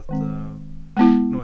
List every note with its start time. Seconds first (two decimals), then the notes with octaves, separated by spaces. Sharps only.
0.09 D#3 G#3 C4
0.97 G#3 B3 E4